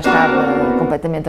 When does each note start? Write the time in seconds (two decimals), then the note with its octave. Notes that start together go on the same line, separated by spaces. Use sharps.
0.04 A#3 B3 D4 F#4 A#4
0.32 C4
0.58 B3